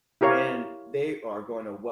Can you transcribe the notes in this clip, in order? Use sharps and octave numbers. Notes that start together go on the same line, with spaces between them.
E4 G4 A#4 C#5 F5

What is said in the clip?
Man, they are going to